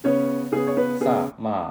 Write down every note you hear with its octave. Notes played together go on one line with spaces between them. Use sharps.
C#3 B3 C#4 C#5
C#3 B3 G#4
C#5
B3 B4
C#3 B3 G#4